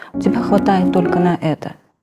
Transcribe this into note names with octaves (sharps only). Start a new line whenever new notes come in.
B1 B2 F#3 C#4
C#4 F4
B3
C#4
C#4
C#4 F4
G#4
F3 G#3 D4 F#4